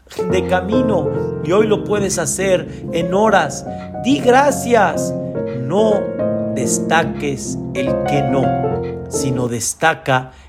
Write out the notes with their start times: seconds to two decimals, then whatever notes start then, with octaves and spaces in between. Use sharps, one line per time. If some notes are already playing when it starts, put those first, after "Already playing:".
0.19 A4
0.30 F2 A#4
0.72 C3 D#3 A3 A4 C5
1.05 A4
1.14 F2 A#4
1.56 C3 D#3 A3
1.98 C#2
2.40 C3 D#3 F#3 A3
2.83 C#2 C5
3.01 C#5
3.12 D#5
3.24 C3 D#3 F#3 A3 C#5 F5
3.66 F#2 D#5 F#5
3.94 D#5 F#5
4.09 C#3 F3 C4
4.23 C#5 F5
4.45 D#5
4.50 F#2 C#5 F5
4.93 C#3 F3 C4 C5 D#5
5.34 A2 A#4 C#5
5.77 F3 A#3 D#4 C#5
5.84 C5
5.91 A#4 C#5
6.18 A2 C5 D#5
6.61 F3 A#3 D#4
7.03 C#2
7.45 C3 F3
7.76 C#5
7.86 C#2 C5 D#5
8.06 F#5
8.15 C#5 F5
8.28 C3 F3
8.43 C#5 F5
8.63 A4
8.71 F2 A#4
9.13 D#3 A#3 C#4 A4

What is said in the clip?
de camino y hoy lo puedes hacer en horas. Di gracias. No destaques el que no, sino destaca